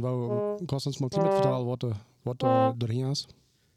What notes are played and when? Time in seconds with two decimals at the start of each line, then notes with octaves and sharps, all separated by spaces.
0.28 G#3
1.14 G3
2.42 C4